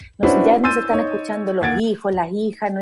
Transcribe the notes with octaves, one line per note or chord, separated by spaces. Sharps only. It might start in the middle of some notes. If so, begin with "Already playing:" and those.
C#4 D4 E4 F#4 B4 C5
C6 E6 G6 A6 D#7
D#4 C#5
D#2 F#5 G#6 A6 D7